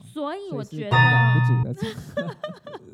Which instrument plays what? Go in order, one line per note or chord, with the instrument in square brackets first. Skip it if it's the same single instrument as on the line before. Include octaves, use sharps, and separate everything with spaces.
[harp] B2 A#5 D#6 A6